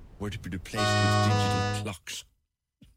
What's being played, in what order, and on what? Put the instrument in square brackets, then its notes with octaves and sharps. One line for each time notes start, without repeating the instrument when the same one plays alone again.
[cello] G#2 [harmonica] F#4 D#5
[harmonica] B3